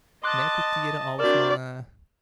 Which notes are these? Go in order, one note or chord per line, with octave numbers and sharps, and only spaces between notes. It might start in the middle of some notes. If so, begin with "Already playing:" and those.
D#5 A5 C6 D6 F#6
C4 D4 F#4 A#4 D5